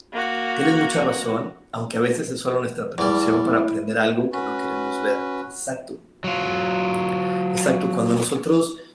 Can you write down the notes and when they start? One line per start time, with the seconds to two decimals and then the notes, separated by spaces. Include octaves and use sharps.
0.12 A#3 F#4
2.98 E2 G3 E4
4.33 C#4 F#4 B4
6.24 F#3 F4